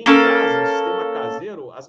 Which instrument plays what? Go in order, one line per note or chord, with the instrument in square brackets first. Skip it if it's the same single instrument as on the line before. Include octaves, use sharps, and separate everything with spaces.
[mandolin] A#3 C#4 A4